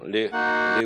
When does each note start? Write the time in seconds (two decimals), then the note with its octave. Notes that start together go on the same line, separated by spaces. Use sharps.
0.32 A#3 D#4 F#4 F#5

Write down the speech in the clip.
l'est